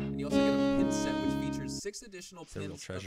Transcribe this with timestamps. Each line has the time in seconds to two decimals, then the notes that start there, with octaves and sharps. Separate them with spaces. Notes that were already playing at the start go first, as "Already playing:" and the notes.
Already playing: C#2 C#3 G#3
0.31 C#2 C#3 G#3 C#4
0.77 C#2 C#3 G#3 D#4
1.24 C#2 C#3 G#3